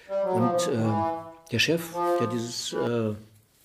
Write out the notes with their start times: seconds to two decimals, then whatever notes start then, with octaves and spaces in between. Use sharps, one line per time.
0.08 G3
0.23 F#3
0.37 F3
0.50 E3
0.66 E3
0.77 D#3
0.81 E3
1.76 E3
1.92 F3
2.71 E3